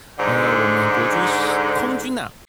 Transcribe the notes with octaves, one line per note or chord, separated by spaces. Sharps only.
G#2 D3